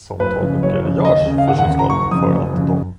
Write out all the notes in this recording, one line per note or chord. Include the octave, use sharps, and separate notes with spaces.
F#1 B4
F2 C#3
F#1 C#5
F2 C#3
D#2 D#5
C#3
F5
D#2 F#5
F#5
C#3
A#5
F#1 C#6
F2 C#3 D#6
F#1
F2 C#3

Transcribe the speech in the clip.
som talböcker görs för synskadade för att de